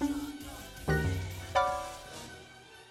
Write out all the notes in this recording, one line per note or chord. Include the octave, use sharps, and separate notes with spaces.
C#4 D4
D2 D#3 G4 F#6 A#6
F#2
C#5 D5 F#5 B5 D6 F6